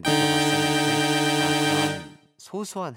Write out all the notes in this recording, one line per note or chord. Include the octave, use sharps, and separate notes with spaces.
D3 D#4 G5